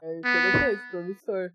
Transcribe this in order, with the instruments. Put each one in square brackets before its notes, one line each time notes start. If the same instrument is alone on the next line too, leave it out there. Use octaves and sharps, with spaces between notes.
[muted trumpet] B3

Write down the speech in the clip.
É interessante, promissor.